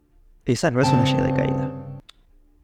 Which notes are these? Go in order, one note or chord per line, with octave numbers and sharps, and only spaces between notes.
G2 C#3 C4 G5 A5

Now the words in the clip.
esa no es una Jedi caída.